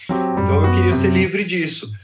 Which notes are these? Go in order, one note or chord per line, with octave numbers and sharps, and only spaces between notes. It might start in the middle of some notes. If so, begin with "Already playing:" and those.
F#3 C4 G4
F#2 G3
B3 F#4
F#2 C3